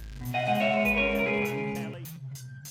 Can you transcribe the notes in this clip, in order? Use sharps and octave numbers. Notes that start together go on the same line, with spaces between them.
B2
D#5 F#5
G#3 D#5 F#5
C#5 E5
G#3 C#5
B4
C#4 A#4 C#5
A#4
G#3 G#4 B4
C#4